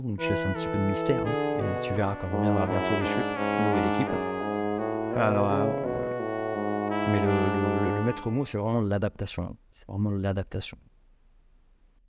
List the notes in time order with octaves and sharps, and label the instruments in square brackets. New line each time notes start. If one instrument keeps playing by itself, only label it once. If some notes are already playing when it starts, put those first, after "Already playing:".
[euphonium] E3 [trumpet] B4
[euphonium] E3 [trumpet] A4
[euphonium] D3 [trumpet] G#4
[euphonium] B2 [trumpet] F#4
[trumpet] D4
[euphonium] G#2
[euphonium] F#2 [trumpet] E4
[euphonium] G#2 [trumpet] D4
[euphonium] G#2 [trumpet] C#4
[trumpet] D4
[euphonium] F#2 [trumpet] G#4
[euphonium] G#2
[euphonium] A2 [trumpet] F#4
[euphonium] B2 [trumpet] E4
[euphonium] C#3
[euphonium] B2 [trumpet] F#4
[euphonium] A2
G#2
[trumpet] E4
D4
[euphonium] G#2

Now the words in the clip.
Donc, je laisse un petit peu de mystère. Hein, mais tu verras qu'on reviendra bientôt dessus, nous et l'équipe. Euh, mais le, maître mot, c'est vraiment l'adaptation. C'est vraiment l'adaptation.